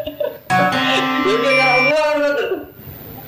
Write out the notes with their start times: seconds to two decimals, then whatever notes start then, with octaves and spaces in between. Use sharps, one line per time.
0.50 F#3
0.72 D3 C4
1.50 D7